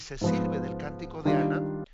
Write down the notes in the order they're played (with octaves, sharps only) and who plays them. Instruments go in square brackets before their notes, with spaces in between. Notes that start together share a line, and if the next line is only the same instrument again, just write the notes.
[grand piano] G#2 F3 B3
D#3 G3 D4 F4